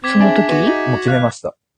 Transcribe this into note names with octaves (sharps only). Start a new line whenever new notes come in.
C4 D6 G#6 B6
D4 G#4 E5 G#5
B3 F#4 F#5
D#4
F5 F#6